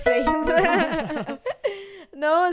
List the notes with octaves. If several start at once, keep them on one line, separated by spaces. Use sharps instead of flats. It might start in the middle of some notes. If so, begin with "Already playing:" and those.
B4 E5
D#4
B4
D#4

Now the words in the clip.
6. no,